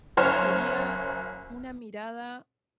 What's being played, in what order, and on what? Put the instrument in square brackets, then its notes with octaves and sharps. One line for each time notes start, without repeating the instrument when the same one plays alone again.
[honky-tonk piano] F#1 F#2 C5 C#5 F6